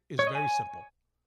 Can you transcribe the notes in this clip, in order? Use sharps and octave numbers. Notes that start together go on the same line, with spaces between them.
C#5
D#5
G#5